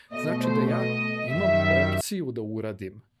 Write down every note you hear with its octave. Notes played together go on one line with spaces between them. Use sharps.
B2 A3 D#5
C5
D#5
F#2 D#3 G3 E5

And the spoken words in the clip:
znači da ja imam opciju da uradim